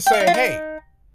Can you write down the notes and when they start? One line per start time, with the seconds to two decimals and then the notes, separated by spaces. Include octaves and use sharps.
0.06 G5
0.13 F5
0.20 D#4
0.27 F4
0.34 D#4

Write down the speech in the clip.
say, hey,